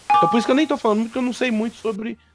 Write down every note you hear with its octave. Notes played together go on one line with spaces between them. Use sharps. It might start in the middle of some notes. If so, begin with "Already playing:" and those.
G#5 D6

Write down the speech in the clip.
Então por isso que eu nem tô falando, porque eu não sei muito sobre